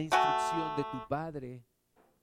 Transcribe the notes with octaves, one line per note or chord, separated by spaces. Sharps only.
A3 F#4 G#5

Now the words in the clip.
instrucción de tu padre